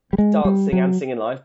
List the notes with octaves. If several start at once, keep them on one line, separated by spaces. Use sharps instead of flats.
G3
G#3
G3
F#3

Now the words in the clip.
dancing and singing live.